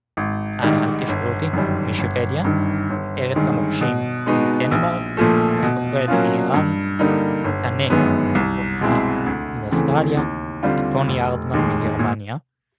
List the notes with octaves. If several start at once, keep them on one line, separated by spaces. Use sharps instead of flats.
G#1
G#2 D#3 G3
G1
F#2 D#3 G3
G1
G2 D#3
G1
G2 D#3 G#3
B2
G#3 B3 D#4 F#4
A#1
A#2 F3 A3
B2
F#3 A#3 C#4 F4
G2
D3 G3 A#3 D#4
G1
F#2 D#3 G#3 B3
C2
B2 G#3 C4 E4
D2
C#3 E3 A3 C4
D#2
D3 G3 C4 F4
F1
D#2 D#3 G#3
A#2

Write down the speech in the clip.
אל תשאלו אותי, משוודיה, ארץ המוקשים מדנמרק, הסוכן מאיראן, טנה או טנה מאוסטרליה, וטוני ארדמן מגרמניה.